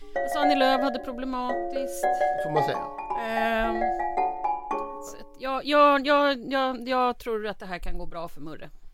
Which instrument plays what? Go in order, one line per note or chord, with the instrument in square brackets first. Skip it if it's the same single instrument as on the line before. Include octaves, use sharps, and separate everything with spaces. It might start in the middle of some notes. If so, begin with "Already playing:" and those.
Already playing: [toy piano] D4 G#4
C#5 F5
F5
F#4 C#5 D5 F#5
D5 F#5
F5
D5
D4 F#4 C#5
C#4 F4 A4 C#5 F5
C#5
C#4 F#4 B4 D5 F#5
D5 F#5
D5
D4 G#4 C#5 F5 G#5
A5 C#6
A5
F#4 C#5 G#5 B5
F5 G#5
F4 F5 G#5
B4
F5
D5 F#5
F5 G#5
D4 F#4 A4 C#5 F#5 A5
G#5 B5
D4 G#4 C#5 A5 C#6